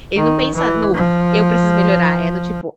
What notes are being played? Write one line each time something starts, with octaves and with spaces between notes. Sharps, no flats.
D#3
E3
F3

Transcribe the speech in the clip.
Ele não pensa no eu preciso melhorar, é no tipo,